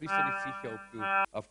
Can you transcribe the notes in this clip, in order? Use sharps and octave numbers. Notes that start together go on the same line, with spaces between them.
G3
G3